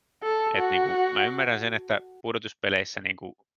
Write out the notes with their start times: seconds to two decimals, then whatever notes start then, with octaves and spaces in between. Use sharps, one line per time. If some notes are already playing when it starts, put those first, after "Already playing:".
0.23 A4
0.57 F#4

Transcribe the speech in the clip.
Et niin kuin, mä ymmärrän sen, että pudotuspeleissä niin kuin